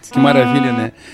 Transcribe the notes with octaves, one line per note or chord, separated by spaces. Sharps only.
B3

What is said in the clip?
Que maravilha, né?